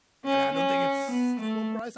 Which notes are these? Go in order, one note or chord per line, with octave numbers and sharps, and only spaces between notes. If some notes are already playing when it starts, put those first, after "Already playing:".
C#4
C#4
B3
A3